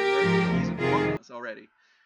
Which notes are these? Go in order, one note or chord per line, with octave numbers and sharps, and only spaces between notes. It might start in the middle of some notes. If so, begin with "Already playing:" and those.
Already playing: G4 A#4
G#2 F3
D2 C3 F3
F2 C3 D#3 F4 G#4